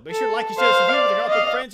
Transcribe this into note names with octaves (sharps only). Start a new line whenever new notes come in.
A4
C5 F5
D5
D#5 F5